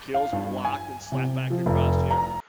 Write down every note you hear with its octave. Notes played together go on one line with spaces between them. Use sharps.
F5
G2
G#5
C3
F3
F1
A#5